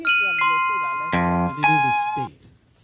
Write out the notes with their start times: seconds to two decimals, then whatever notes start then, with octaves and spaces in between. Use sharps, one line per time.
0.05 F6 D#7 F#7
0.39 C6 C7
1.13 F2
1.64 G#5